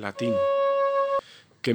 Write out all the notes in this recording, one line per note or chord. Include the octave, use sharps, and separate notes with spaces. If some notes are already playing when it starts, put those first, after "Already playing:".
C#5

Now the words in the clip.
latín, que